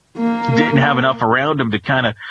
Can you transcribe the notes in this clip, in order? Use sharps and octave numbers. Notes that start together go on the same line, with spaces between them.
A#3